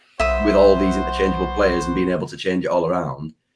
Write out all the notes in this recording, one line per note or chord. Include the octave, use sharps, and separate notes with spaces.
B1 B3 F#4 C5 E5 D#6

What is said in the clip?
with all these interchangeable players and being able to change it all around.